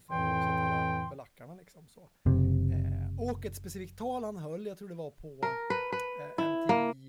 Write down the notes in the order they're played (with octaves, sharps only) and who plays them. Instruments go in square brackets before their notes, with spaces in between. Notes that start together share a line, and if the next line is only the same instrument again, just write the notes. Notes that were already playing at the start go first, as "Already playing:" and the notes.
[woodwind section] F2 A2 E3 G5 C6
[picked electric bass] F#1 C3
[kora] A#4
B4
B4
E4
A#3